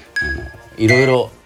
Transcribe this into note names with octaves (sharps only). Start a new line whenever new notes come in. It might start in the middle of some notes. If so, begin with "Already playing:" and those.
G#6
E5 B6 C7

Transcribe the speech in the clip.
あのいろいろ